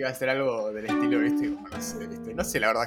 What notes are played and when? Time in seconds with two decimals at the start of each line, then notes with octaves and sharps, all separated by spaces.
0.88 D4 F#4
1.72 E2 A#3